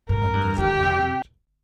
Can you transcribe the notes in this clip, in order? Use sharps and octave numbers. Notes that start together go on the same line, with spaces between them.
G#2 A#4
G2
D3 G4
C3